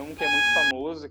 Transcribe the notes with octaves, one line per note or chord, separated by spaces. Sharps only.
G#5